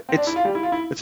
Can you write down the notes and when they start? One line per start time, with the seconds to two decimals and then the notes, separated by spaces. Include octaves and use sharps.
0.09 C4
0.17 D4
0.27 E4
0.36 F4
0.45 G3
0.55 E4
0.63 F4
0.72 E4